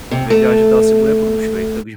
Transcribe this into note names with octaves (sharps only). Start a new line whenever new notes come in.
C3
A3